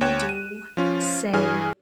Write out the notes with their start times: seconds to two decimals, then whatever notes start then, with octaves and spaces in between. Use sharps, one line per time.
0.01 D2 C#5 G5 F#6 E7
0.29 D#7
0.77 F3 C#4 F4
1.33 G2 E3 G#4 G#5 F6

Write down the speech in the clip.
we do, say,